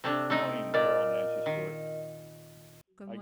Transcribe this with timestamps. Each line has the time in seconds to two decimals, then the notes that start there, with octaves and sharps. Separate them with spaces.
0.04 C3 A3 D4
0.30 A3 C4 D#4
0.74 A#2 A#4 D5 D#5 F6
1.46 D#3